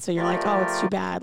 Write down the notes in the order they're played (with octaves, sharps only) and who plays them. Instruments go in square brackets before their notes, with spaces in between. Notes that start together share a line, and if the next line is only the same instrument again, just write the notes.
[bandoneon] F3 A3 F4 G4 A#4 D5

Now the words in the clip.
So you're like oh it's too bad.